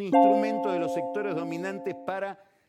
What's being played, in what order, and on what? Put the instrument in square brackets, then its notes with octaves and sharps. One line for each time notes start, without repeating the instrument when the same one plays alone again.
[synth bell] C#4 C5 F5 A5